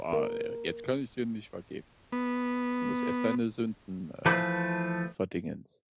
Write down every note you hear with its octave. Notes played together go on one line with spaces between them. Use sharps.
A#4
B3
E3 F3 A3 B4 C5